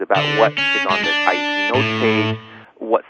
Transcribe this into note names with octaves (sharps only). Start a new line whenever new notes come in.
D3
C#4
G#3
D4
A2